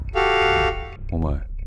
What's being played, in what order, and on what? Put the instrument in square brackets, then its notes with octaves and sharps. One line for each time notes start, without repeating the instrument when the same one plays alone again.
[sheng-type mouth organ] F#4 G4 A4 F5